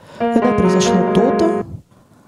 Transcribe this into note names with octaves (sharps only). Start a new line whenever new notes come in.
A#3
G#3
F#3
A#3
G#3
A#3
G#3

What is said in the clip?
когда произошло то-то,